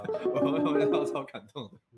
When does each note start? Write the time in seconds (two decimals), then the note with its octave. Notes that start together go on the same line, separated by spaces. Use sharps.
0.09 A4
0.14 D#5
0.25 F#4
0.36 D5
0.42 C#4
0.58 D4
0.75 G#4
0.81 D#5
0.92 F4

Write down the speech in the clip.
我我我超超感动的，